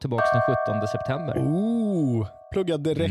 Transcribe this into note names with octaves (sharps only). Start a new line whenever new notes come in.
D#5 E5 F#5 C#6 D6 G6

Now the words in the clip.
tillbaka den 17 september. Oh, plugga direkt.